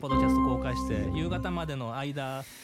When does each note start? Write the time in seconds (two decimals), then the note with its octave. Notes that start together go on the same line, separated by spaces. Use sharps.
0.09 C2 C4 C6